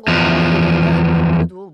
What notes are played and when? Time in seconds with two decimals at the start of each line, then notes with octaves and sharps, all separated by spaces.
0.08 E2 F3